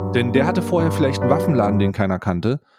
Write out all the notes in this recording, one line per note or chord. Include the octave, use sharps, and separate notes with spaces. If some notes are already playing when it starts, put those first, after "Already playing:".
Already playing: G2 F#3
A#3
G2
F#3 B4 D5
G2